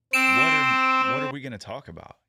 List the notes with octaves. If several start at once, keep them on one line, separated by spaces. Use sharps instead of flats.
C4 D7 E7